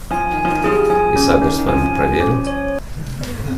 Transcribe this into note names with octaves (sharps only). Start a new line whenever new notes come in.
F3 G#5
D#3
G#5
F3
D#3
F3 G#4
G3
F3 G#5
C#3 C#4
D#3 C#4
D#3
F3 G#5
G#5
C#4
C#5